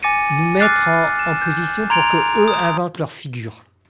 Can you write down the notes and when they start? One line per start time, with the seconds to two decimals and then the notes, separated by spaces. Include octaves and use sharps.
0.03 G#5 D6 A6 A#6 C#7 D#7
0.59 D6 F6 F#6 A6 C7
1.19 E7
1.42 G6
1.90 A#5 C6 G#6 D7 F7
2.48 D#6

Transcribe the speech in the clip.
nous mettre en, en position pour que eux inventent leurs figures.